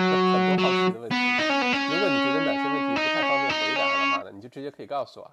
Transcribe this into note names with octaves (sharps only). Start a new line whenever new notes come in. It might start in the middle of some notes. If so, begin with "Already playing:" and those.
Already playing: F#3
F#3
B3
D#4
C#4
B3
C#4
D#4
C#4
D#4
C#4